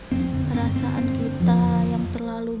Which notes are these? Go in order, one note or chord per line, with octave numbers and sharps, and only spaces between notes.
F2 C4
D3
G2 C4
D3 C4
G2 C4
D3
F2 F3
D3
F2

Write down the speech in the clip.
Perasaan kita yang terlalu